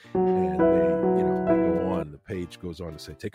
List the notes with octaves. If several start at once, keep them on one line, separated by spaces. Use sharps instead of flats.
F#3
E4 B4 E5
F#3
E4 B4 E5